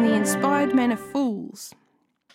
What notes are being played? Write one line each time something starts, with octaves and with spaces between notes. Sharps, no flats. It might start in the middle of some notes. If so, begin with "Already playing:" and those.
Already playing: C3 G3 D4
G4